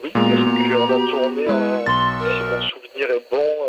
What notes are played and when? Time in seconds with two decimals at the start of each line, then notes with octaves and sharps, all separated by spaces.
0.15 A#2 G#3 B3 F#4 A#5
0.47 A#2
0.89 G4
1.46 G#3 E4 B4 C#6 E6
1.86 B1 C6 A6
2.20 A#4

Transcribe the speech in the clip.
oui, parce qu'on a tourné en, si mon souvenir est bon.